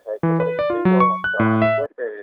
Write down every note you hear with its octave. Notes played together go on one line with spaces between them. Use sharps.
E3
B4
D5
F4
F#3
C#6
F#6
A2
E5